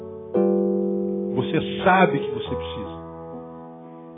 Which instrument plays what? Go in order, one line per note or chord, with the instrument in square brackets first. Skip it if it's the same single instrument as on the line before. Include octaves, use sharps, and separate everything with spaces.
[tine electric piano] G3 F4 G4 B4